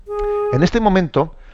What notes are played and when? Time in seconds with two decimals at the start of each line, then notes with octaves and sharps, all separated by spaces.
0.08 G#4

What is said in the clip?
En este momento